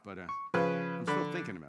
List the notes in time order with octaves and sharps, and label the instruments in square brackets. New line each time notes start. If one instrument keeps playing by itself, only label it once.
[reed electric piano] C#6
[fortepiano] C#3 B4 [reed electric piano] F3
[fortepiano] D3 B5